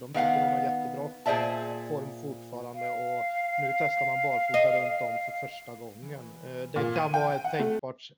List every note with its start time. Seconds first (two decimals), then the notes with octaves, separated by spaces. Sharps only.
0.14 D#3 B3 F5 F#5
1.26 A#2 G#4 C5 D5 E5 A5
2.75 F5
4.54 D#5
6.76 A#2
6.96 D#7
7.14 G5
7.44 F#5
7.60 A3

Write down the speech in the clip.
de tycker hon har jättebra form fortfarande och nu testar man barfota runt om för första gången. Eh, Det kan vara ett tänkbart